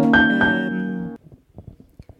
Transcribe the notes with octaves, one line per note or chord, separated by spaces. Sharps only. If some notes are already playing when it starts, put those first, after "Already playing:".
Already playing: D#3 A#3 C#4
G6
G6